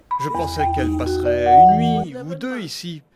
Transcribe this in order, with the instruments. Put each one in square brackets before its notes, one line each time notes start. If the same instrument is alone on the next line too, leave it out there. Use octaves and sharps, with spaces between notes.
[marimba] B5
E2
G5
D#4
F#4
D5
F#5
E3